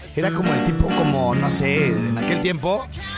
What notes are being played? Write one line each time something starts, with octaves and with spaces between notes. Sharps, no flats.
E3
G3 A#3 D4 F#4
E3
G3 A#3 D4 F#4
F#2
C#3 F3 G#3
F#2
C#3 F3 G#3
A#2
G3 B3 D4 G4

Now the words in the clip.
era como el tipo, como, no sé, en aquel tiempo,